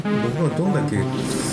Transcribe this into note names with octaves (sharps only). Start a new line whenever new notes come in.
G#3
D#3
D3
C3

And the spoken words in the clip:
僕はどんだけ好